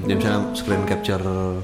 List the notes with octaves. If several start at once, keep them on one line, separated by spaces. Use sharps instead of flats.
B3
A3
B3
G#3